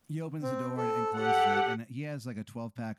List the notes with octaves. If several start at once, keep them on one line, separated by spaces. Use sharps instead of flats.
C4
A4
G4 A4 F#5